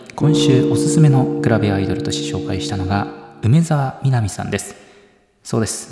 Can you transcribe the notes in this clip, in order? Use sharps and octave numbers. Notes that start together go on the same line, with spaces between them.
D3 A3 D4 F4 A#4